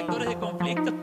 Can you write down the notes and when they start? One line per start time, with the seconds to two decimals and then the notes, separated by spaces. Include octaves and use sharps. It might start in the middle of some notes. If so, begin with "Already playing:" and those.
Already playing: D#4
0.08 F3
0.26 F3
0.42 F3
0.60 F3
0.77 D#4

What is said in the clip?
sectores de conflicto?